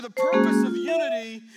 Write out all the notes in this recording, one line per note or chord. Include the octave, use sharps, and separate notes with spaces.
C5 A5 C#6
G#3 A#3 C#4 F#4 G#4
F4
E5